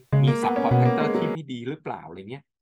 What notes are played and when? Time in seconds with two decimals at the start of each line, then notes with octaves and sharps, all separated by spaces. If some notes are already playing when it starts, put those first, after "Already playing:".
0.12 C#3 G#3
0.27 A#3
0.43 B3
0.56 C#4
0.71 B2 B3
0.85 A#3
1.00 G#3
1.15 F#3